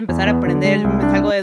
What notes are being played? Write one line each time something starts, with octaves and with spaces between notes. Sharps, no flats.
E2
B3
D3
G#3
C2
D4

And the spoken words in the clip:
empezar a aprender, yo me salgo de